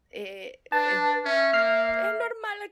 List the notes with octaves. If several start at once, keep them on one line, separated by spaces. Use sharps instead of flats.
D4 B4 A5
C#4 E5
A#3 F6 C7